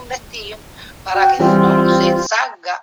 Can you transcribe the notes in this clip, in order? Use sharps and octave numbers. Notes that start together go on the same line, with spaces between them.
F#4 G5
E3 G3 C4 F4